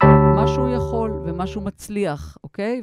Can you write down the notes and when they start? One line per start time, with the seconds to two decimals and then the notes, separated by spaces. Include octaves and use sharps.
0.01 D2 G4 C#5 A5 B5 E6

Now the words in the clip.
מה שהוא יכול ומה שהוא מצליח, אוקיי?